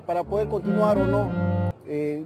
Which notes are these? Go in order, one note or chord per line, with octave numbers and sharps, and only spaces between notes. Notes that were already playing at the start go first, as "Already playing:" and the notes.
D2
F3 G#3
A#1 C#4
G2 F3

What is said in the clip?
para poder continuar o no. Eh,